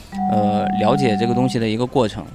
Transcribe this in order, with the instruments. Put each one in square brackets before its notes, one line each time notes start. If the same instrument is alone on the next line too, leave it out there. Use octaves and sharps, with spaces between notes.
[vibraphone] G3 F#5